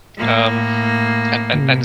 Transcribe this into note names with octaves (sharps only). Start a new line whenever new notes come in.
A2 A#3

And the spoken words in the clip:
ähm, ein, ein, ein, mhm.